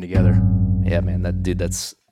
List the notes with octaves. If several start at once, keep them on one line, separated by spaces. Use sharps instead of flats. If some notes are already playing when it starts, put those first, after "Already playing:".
G#1 F#2